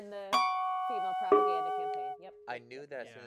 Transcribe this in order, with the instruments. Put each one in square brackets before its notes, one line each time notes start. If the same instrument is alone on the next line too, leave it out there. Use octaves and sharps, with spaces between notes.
[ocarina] F#5 [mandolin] C#6 D6
[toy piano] G#4